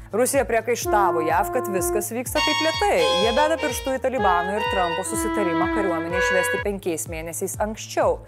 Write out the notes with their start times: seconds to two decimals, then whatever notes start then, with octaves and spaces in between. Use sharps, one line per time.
0.85 F4
2.35 A#5 C#6
2.97 C5 G#5
3.57 A#4
4.18 G#4
4.58 B4 A#5
5.08 E4
6.09 B4 C#5